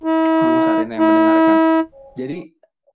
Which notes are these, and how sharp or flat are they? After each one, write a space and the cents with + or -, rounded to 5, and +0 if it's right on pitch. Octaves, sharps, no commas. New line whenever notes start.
E4 -40
E4 -35